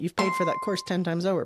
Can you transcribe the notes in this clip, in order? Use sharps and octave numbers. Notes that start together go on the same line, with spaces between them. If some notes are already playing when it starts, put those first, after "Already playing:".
C6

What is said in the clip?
you've paid for that course 10 times over,